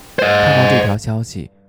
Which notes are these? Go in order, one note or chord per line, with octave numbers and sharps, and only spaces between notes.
C5 D#5